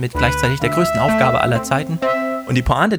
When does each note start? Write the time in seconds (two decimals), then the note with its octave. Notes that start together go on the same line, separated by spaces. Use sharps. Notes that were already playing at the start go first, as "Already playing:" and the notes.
0.14 D2 B4
0.61 D2 E5
1.08 A3
1.55 C4
2.02 C4 E5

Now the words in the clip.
mit gleichzeitig der größten Aufgabe aller Zeiten. Und die Pointe